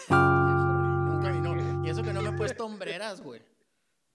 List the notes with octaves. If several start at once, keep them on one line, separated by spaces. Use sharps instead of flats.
F#2 C#3 F4 G5 D6 F6